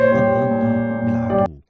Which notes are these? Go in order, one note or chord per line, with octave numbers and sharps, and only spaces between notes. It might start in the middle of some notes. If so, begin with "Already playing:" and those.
Already playing: A#2 C5 C#5
G3
A#2
A#2
G3 D5